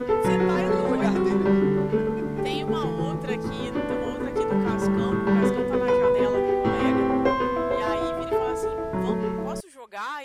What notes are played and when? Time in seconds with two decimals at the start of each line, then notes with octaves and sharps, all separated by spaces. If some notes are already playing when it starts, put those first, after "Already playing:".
Already playing: B3
0.09 A4
0.24 F#3
0.40 F#4
0.54 B3
0.69 A4
0.85 C4
1.00 G3
1.15 F#4
1.30 G3
1.45 G3
1.61 D3
1.77 D4
1.92 A3
2.07 A3
2.22 D3
2.37 G4
2.53 D3
2.68 A3
2.83 E3
2.98 E3
3.14 E3
3.28 A3
3.44 A2
3.59 B3
3.75 D4
3.90 B3
4.05 B3
4.20 B3
4.36 A4
4.50 G3
4.66 A2
4.82 G3
4.97 A2
5.12 A2
5.27 G3
5.42 B3
5.57 B3
5.73 B3
5.88 B4
6.04 B4
6.19 B3
6.34 G4
6.48 G4
6.65 A2
6.79 C4
6.95 G4
7.10 C4
7.25 C5
7.40 B3
7.56 E4
7.71 C5
7.86 E4
8.01 E4
8.17 E4
8.31 A4
8.47 E4
8.63 A4
8.78 E4
8.93 F#3
9.08 A3
9.23 A4
9.38 E4